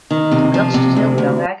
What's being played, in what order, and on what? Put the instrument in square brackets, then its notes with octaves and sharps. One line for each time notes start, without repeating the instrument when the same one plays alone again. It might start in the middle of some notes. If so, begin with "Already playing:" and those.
[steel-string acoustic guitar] D#3
C3
F3
C3
D2
D2